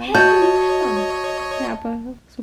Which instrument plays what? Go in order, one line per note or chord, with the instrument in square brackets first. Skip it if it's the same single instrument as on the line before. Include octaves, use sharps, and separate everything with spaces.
[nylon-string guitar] F#4 [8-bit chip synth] C#5 D#5 [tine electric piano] A5 [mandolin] G6